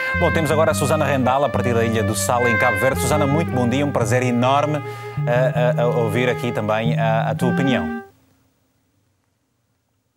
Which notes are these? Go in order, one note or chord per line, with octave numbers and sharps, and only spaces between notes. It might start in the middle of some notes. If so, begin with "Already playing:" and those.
Already playing: C5
F2
G2
A#2
G#2
G2 D#5
D5
G2
C5
F2 G#4
G2
G2
G4
C3
A#2 G#4
D3
D3
D#3
G#4
D#3
F3 G4
A#3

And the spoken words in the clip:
Bom, temos agora a Susana Rendal, a partir da ilha do Sal, em Cabo Verde. Susana, muito bom dia, um prazer enorme eh, a ouvir aqui também a tua opinião.